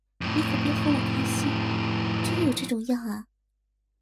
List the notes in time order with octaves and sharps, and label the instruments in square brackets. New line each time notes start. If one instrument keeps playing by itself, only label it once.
[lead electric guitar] F2 A2